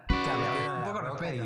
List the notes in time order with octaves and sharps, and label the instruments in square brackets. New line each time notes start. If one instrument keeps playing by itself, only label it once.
[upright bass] C#4 [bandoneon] F#4 [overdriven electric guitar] B4 D5